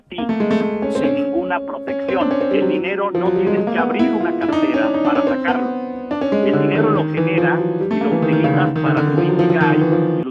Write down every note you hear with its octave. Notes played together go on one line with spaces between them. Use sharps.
A#3
A3
G#3
A3
A3
C#4
C4
C#4
C#4
C4
D4
C#4
C4
G3
F#3
F3
F#3
G3
G#3
G#3
A#3
B3
E4
F4
E4
D4
D#4
D4
C#4
D4
D#4
D4
C#4
C4
B3
D4
C#4
G#3
G3
D3
D#3
D#3
E3
F3
F#3
G3
A3
A#3
E3
D#3
D#3
C#3
D3
D#3
D3
D3
D#3
F3
F#3
F3
F3
D#3
D3
E3
F3